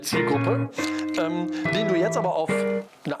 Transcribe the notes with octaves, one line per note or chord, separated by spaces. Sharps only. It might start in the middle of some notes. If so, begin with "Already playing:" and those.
B2 G#3 F4 A4 A#4
A#2 C#4 G#5
D#4 C5
E3 G4 E5
G3 G#4 A#4 D5